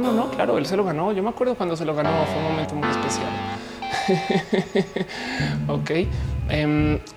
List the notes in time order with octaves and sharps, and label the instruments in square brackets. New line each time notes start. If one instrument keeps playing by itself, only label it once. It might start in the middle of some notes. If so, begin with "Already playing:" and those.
[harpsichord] C3 G#3 C4 C#4
[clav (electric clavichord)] F#2 G3 [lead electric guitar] C3 E4
[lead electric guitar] G2 [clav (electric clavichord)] A3 B3 F4
[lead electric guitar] B4 G5
[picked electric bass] D3 A3 A#3
D1 C2
A#1 F2 A#2